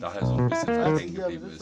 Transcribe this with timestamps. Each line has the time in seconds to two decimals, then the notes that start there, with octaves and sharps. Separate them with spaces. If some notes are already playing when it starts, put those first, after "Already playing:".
0.22 B1
0.38 B2
0.52 E4
0.68 A#3
0.86 D#3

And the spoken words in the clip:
Daher so ein bisschen halt hängen geblieben ist.